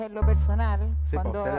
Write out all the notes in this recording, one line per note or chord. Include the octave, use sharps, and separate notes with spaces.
D2